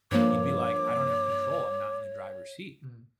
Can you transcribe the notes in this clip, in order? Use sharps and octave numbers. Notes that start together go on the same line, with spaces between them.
G2 F3 A#3 C#5 D6